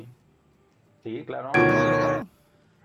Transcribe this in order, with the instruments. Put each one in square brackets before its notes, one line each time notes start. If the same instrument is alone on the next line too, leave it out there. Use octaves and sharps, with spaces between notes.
[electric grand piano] D2 B2 D#3 [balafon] F4 F#5 [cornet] C#5 [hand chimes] G#6 D7